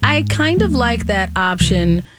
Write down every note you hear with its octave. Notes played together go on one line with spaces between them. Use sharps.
G#2
D#2 F3 A3 B3
C#2 C3 E3 F3